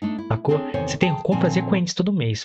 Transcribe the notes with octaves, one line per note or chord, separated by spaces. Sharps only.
A3 D4 D#4
E4
C4 D4 G#4 A4 B4 C#5
E2 C3 D#3 C5 C#5 G#5
G#4 G5 A5
A#2 D3 F3 C4 D5 G#5